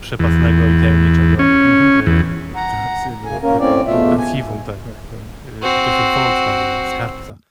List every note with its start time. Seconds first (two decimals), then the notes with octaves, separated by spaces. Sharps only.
0.19 E2
1.39 C#4
2.07 E2
2.56 F#5 A#5
3.25 F#2 C#3 G#5
3.42 A#3 C#4 A#4
3.59 A2 C4 C#4 D5
3.87 E2 B2 A3 F4 E5
4.19 G#5
5.62 C4 F#4